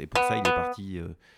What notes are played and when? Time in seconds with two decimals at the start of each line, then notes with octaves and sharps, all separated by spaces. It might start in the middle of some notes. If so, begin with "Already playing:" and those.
0.15 B3
0.45 B3